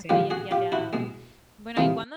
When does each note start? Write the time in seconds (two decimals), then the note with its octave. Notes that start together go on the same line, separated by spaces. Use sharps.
0.09 D3 F3 G#3 F4 G4
0.30 F#4 G#4
0.51 F4 G4
0.72 E4 F#4
0.93 B2 G#3
1.77 C3 E3 G#3 D#4 F4